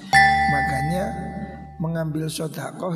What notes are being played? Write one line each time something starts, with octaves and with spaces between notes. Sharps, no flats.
D2 G5 A6 B6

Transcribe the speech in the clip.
Makanya mengambil sodakoh